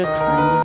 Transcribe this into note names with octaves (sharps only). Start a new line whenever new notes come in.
D#3 D#5
A#4
D#2
B4